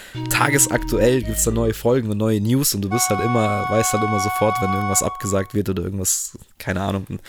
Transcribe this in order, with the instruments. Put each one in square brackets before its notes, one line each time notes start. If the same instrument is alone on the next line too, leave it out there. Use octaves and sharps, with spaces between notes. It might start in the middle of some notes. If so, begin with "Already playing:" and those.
[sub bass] B2 [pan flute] D#4
[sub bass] D#1
[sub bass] A1 [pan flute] D#5
[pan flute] G4
[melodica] F#5 [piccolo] C#6